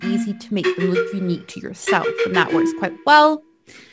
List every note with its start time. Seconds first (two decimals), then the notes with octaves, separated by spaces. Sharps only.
0.02 A#3
0.64 F#4
0.80 G4
0.95 A#4
1.87 G4
2.03 A#4
2.18 A#4
2.34 F#4
2.50 E4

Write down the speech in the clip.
easy to make them look unique to yourself. And that works quite well.